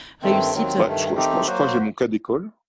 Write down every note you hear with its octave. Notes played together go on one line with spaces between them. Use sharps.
G2 D#3 A3 C4
D#2 D#3 F#3 C4
G2 D#3 A3
D#3 A3 C4 D#4 G4
F#3 A#3 F#4 C5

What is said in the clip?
réussite je, crois, je, crois, que j'ai mon cas d'école.